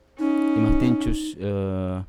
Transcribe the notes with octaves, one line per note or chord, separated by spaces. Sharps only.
C#4 D#4